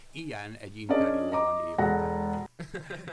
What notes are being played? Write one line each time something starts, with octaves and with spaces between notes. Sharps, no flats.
C#4 D4 G#4 A#4 D5 D#5
D#5 A#5 D6
E1 G#3 A4 F#5 A#6